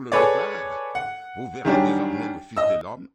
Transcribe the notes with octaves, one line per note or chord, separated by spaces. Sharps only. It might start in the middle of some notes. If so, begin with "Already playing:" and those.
G#4 A4 B4 C#5 D5
F#5
D#3 F#3 G3 C#4 D4
D#5 E6